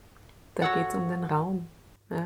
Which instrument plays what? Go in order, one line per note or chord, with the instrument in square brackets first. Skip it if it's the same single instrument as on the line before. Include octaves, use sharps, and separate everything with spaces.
[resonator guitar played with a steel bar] F#4 G#4 A4 C#5 F#5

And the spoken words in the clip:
da geht es um den Raum. Ja?